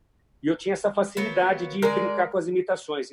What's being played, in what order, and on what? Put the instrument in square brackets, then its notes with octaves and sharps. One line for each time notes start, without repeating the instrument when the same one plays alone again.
[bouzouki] F#3 A#3 B3
[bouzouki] G#3 D5 [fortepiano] A#4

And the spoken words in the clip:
e eu tinha essa facilidade de brincar com as imitações.